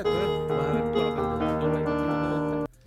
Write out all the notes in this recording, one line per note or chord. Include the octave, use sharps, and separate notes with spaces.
D#2 G#4
D#3
D#2 G#4
A#3
A#3 G#4
D#2 G4
D#2 D#4
D#3 D4
D#2 D4
D#2
D#2